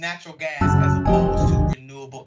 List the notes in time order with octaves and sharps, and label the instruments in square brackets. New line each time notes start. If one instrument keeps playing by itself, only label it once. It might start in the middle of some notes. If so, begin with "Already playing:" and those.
[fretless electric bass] F#2 C#3 [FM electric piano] A5 E6 F#6
[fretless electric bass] F1 A#2 F3 [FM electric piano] G4 D#5 G#5
[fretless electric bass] G#1 A#2 D3 [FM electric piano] D2